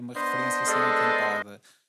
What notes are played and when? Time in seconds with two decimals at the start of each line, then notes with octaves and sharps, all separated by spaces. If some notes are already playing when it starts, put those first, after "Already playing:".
0.16 B3 D4 C5 D#5 C6
0.67 G#3 A4